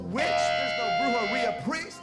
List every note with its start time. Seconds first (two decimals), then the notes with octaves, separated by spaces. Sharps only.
0.19 D#5 F5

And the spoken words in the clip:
witch, there's no brujeria priest,